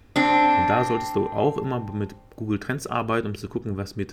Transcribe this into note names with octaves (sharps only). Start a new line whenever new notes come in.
C4 D4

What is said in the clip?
Und da solltest du auch immer mit Google Trends arbeiten, um zu gucken, was wird